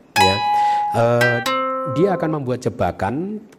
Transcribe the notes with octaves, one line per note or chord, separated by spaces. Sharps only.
G#5 B5
G4
C4